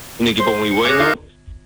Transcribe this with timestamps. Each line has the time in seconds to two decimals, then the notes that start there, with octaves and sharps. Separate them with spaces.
0.39 C5
0.71 C#7
0.85 G#4 C#5 F5 D6 F#6 A#6
0.99 D#4 F4 F5